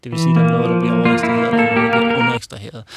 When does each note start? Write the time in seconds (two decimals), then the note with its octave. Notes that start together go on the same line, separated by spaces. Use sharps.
0.13 E3
0.36 A#3
0.59 F3
0.82 A#3
1.05 A#3 F4
1.23 E4
1.29 A#3
1.53 A#3
1.59 A4
1.76 A#3 G4
1.93 A#4
2.00 A#3
2.10 A#4
2.21 A#4